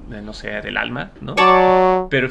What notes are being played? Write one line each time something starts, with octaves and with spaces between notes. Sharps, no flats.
F#3 C#5 D5 A5